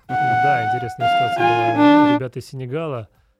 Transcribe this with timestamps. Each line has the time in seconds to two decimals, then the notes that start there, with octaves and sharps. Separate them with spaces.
0.11 F#5
1.01 F5
1.38 F4 G#5
1.76 D4